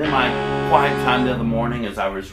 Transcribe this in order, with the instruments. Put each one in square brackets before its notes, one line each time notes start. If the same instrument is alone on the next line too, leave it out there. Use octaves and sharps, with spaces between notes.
[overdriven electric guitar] C#2 [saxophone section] C#4 F#4 G#4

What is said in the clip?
in my quiet time the other morning, as I was